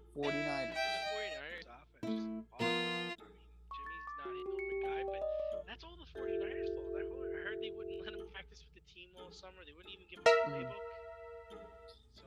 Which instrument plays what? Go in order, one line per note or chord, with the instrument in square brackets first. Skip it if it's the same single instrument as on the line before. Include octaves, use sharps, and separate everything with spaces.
[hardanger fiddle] E4
E5 G5
D#5
[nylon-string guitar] A3 E4
[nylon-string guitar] F3 B3 A#4 [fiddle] F4
[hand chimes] C#6
A6
D6
F#4
G4
C#7
G4
G5
D5
D#5
D5
[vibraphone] F4 G4 A4 E5
[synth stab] A#4 E5